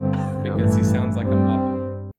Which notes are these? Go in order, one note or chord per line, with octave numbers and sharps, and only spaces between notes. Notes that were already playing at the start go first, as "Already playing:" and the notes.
Already playing: G1 G2 D3 C4
A1 G2 E3 A3
G2 G3 C4